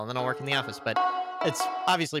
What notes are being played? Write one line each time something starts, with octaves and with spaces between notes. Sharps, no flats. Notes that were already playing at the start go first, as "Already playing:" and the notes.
D3
C#3
F#4
E4
F#4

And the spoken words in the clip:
and then I'll work in the office. But it's obviously